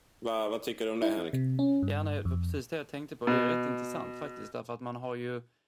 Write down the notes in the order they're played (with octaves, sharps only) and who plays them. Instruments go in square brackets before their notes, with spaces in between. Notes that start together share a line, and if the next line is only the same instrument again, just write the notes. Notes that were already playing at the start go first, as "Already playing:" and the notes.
[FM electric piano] E4
C3
C#4
G2
F2
[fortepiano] B2